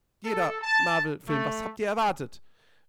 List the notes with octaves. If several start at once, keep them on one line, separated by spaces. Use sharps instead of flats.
A4
A5
A3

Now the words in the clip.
jeder Marvel-Film. Was habt ihr erwartet?